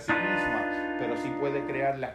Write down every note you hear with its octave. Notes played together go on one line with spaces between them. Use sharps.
D4 D#4 F4 B4